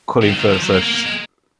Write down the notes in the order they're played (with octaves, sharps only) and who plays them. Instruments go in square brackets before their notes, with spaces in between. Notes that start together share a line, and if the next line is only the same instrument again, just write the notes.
[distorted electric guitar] D#3
C#3
D#3
F3
F#3
A#3
A#3
A#3
G#3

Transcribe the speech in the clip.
Colin firth